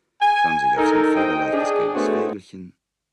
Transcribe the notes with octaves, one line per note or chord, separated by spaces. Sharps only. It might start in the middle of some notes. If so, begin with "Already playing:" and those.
G#5
D#4 A4 A#4
D#4 C5 D#5 G5
D4 G#4
G#3 A3 B3 F#4 C5 C#5